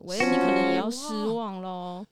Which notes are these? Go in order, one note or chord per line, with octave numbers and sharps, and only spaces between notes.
F3 C#4 F#4